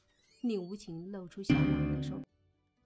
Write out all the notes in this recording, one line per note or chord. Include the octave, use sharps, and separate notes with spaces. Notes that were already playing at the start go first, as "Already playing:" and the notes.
D2 D#3 C4 D4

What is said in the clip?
宁无情露出小脑袋说